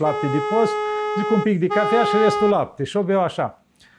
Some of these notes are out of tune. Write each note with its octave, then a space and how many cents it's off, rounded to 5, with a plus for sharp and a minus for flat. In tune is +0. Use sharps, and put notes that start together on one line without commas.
G#4 +30
G#4 -5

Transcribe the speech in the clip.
lapte de post, zic un pic de cafea și restul lapte. Și o beau așa.